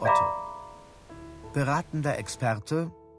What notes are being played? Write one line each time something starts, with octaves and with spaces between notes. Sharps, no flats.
D5 E5 F5 A#5 B5 D6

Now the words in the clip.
Otto. Beratender Experte